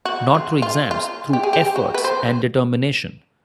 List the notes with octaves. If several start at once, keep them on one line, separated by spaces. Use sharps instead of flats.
F#4
F4
F4
F4
G4
G#4
G4
F#4
B4
C5